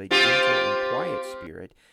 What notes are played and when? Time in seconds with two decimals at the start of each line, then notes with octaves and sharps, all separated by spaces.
0.11 C4 F4 G4